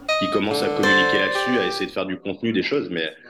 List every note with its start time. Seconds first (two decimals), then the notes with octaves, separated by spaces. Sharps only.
0.09 D#5
0.51 D3
0.83 C5 D5
1.35 G4